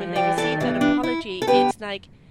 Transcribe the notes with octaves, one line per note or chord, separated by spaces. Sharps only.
D5 G5
A4 D5
G2 E3 G3 B3
D4
E4
A4
D3 B3 G4 B4